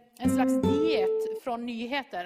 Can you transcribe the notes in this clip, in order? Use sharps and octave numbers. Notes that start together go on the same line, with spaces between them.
C4
A4